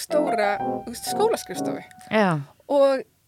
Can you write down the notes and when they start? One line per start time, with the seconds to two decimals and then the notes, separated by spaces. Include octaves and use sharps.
0.11 F3 A3 C4 D#4 E5
0.27 F5
0.43 G5
0.59 B2 G#3 C4 G5
1.07 C3 F3 A#3 F#5
1.55 C3 D#3 G#3 C#4 F#5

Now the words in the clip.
stóra skólaskrifstofu Já, og,